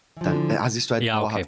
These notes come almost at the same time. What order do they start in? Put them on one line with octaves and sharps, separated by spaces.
E3 F3 D3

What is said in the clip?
Da äh, siehst du halt ja, okay.